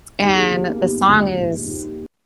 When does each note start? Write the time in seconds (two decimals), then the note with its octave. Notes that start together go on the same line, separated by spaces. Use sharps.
0.21 D#2 D#3 G4
0.36 G#4
0.50 D#2 D#3 G4
0.69 A#3
0.79 G1 G2 D#3 G3
1.08 D2 D3 F3
1.37 A#1 G#2 F3
1.66 D#2 D#3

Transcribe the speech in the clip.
and the song is